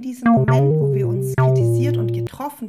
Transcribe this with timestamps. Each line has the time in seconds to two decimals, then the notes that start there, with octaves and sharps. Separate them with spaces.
0.26 A#3
0.37 C3
0.48 C3
0.59 C#3
0.70 D#3
0.82 C#3
0.93 C3
1.04 A#2
1.16 C3
1.38 C3
1.60 A#2